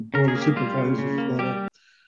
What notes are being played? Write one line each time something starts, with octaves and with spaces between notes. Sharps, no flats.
C#3 A#4
G#4
A#3
G4
G3 F4
C#3
C#3
A#3
G3 G4